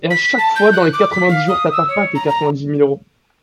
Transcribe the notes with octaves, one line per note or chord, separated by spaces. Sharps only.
B6
A5
G6
F#6
D6
B6
F5
D#6
E6
C#5
A#5
A#5